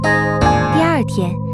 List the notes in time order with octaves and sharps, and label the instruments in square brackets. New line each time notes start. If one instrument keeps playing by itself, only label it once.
[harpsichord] D#4 [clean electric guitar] G#4 D#5
[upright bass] E2 [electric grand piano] A#2 G#5 [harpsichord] D4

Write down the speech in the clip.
第二天，